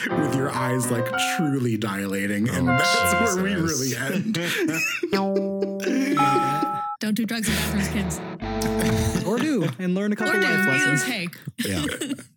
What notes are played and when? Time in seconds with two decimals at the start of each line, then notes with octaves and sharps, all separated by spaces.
0.09 F2 A2 F3 C4 G4
0.54 D5 A#5 C6
0.83 B2
0.98 C5
1.12 C4 F#5 F6
2.68 C5 F5
5.13 G3
6.17 G#5 E6
7.48 D#2 E3 F#3 A3
8.42 G1 A3 A#3 E4 G5
10.21 F#4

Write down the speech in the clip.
with your eyes like truly dilating. Oh, and that's where we really end. Love it. Don't do drugs in bathrooms, kids. Or do and learn a couple Or do. life You- lessons. Hey, Yeah.